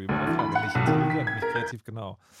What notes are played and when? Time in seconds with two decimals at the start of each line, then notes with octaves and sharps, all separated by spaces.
0.09 D2
0.27 E3
0.39 B5
0.55 F#5
0.75 B1
0.87 D#3
1.10 B6
1.27 G#6
1.42 A#4
1.56 G6